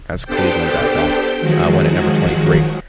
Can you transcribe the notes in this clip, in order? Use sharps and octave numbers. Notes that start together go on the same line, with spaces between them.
B3 D4 G4 A4 C5 G5
D#3 F3 F#3 G#3 F#4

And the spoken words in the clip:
Ask Cleveland about that. Uh, went at number 23